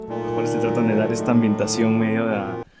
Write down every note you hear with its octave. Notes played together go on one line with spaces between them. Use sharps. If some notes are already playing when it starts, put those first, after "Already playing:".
Already playing: F#3 A3
A#2 D#4
D#3
F#3
A3
A2 D#4
D#3
F3
C4
A#2 F#4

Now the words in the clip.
los cuales se tratan de dar esta ambientación medio de la